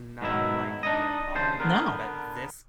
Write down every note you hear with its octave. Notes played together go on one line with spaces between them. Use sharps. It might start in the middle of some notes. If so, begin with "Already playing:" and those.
G#2 B2 D#3 F#3 E4
D4 D#4 D#5
D#2 C#3 C5 A5
D3 B3 A#4